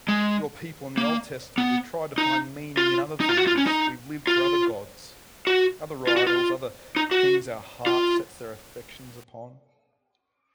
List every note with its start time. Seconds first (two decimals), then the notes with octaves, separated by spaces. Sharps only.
0.08 G#3
0.97 A#3
1.58 B3
2.18 D#4
2.77 F4
3.20 D#4
3.29 F4
3.37 F#4
3.47 F4
3.57 C#4
3.67 D#4
4.27 F4
5.47 F#4
6.07 F4
6.16 F#4
6.27 F4
6.96 D#4
7.11 F#4
7.87 F4